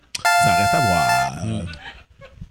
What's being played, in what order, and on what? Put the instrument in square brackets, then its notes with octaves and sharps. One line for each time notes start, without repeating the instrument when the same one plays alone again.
[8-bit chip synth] F5 A5
A5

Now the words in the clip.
ça reste à voir.